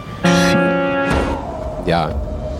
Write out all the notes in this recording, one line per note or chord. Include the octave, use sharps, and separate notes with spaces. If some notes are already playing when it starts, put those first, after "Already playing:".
F3 F#3 C#4